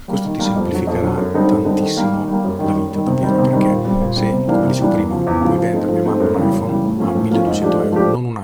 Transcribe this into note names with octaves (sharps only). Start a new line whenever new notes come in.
G3 A#3
D#3
G3 A#3
F2
D3 F#3
F2
D3 F#3
F#2
D3 G3 C4 D#4
F#2
D3 G3 C4 D#4
D#3
G3 A#3
D#3
G3 A#3
F#2
D#3 G3
F#2
D#3 G3
C3
D#3 G3 C4
C3
D#3 G3 C4
A#2
G3 C4
A#2
G3 C4
C3
E3 G3 A#3 D4
C3
E3 G3 A#3 D4
E2
C#3 F3
E2
C#3 F3
F3
A3 C4 D#4
F3
A3 C4 D#4
F#2
C#3 E3 G3
F#2
C#3 E3 G3
A2
F3 A#3 C#4 F4
A2
F3 A#3 C#4 F4
G#2
F3 A3 D4 G4
G#2
F3 A3 D4 G4